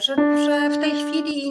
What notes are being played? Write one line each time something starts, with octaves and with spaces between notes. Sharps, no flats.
D4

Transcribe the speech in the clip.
że, że w tej chwili